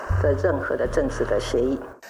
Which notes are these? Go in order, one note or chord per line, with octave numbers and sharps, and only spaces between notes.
F#2
D#1